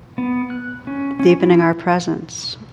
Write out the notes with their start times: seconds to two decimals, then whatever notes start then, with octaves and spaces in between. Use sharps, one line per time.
0.18 B3
0.50 F#6
0.87 C#4
1.19 C#4
1.41 E4